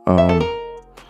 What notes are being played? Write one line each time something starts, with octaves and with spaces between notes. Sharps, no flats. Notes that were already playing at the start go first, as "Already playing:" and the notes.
E5
A4
A#4